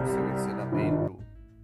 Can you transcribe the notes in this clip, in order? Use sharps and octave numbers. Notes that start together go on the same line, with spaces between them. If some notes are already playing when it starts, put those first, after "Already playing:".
Already playing: C2 C3 G3
G#1 G2 F3